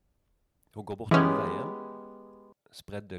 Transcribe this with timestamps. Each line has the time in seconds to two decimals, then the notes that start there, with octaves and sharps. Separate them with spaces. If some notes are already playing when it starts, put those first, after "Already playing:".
1.11 E3 G#3 B3 C#4 G4